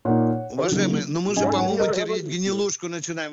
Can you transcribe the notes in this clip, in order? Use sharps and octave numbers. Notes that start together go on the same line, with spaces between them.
A#2 A#3 D#4 C#5 F#5
C#3 F#3 A#3 D#4
G#2 G#3 C#4 D#5 G#5
G#5
C#5 F#5
A#4 D#5